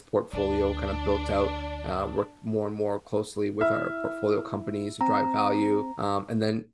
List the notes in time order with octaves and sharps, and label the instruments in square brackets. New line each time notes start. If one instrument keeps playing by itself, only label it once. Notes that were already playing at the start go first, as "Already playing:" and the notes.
[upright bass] D2 [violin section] D4
[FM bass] E4 [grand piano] E5 [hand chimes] F6
[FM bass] C4 [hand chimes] A#5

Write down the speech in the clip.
portfolio kind of built out uh, work more and more closely with our portfolio companies to drive value. Um, and then,